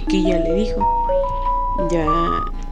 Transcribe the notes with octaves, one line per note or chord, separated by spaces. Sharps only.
D#4
E5
B4
A#5
C#5
B5
B5
D5
D6
D#6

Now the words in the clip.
que ella le dijo ya